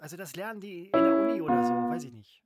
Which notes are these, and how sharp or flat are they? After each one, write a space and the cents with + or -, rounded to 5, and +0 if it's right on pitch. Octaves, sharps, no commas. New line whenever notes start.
C#4 +0 E4 +0
B3 -35 F4 +30